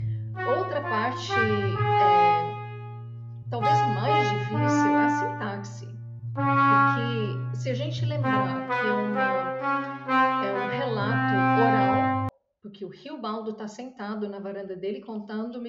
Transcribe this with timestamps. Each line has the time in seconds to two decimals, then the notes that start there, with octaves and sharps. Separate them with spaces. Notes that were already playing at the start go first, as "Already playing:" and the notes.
Already playing: A2
0.37 F#4
0.83 F4
1.30 G2 G4
1.48 G#2
1.62 A2
1.76 A#2 G#4
3.60 B2 G#4
4.07 G#4
4.53 A#2 D4
6.38 B2 C#4
7.97 A#2
8.10 B2
8.23 C3 C4
8.69 B3
9.15 C4
9.61 C#4
10.07 C4
10.53 B3
11.00 B2 C4
11.92 G#2